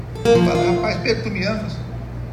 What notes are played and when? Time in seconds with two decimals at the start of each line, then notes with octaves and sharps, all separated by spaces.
0.15 A4
0.25 A#3
0.35 F3
0.45 E4
0.55 F4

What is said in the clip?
Ele fala, rapaz, Pedro, tu me amas?